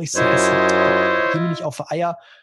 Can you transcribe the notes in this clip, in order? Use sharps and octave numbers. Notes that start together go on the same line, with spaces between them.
F#2 E4 F4 C5 C#5 D#5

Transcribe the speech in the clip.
Ich sag, geh mir nicht auf Eier.